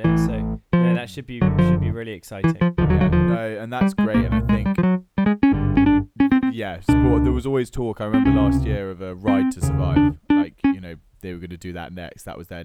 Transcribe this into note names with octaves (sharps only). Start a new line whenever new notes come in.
A1 A2 E3
F3
F#1 F#2 D3 F#3
F3
E3
F3
E1 D#2 D3 F3
F#3
F#3
F3
G3
G#3
C2 A#2 A#3
A3
G#3
G3
F3
F#3
G3
G#3
C#4
G#1 G2 D3
C#4
D4
C#4
C4
C4
C#2 B2 D4
C4
C#2 C3 C#4
C4
F1 D#2 C#3
D4
D4
C#4